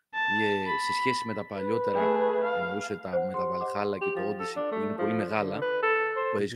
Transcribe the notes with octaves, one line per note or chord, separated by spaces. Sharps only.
A5
B5
B4
A3 G#4
F5
C5 F#5
G4 G#4 C6
D#5 F#5 D6
G4
F3
A4
D4
A3
F3
D3
B4
A4
C5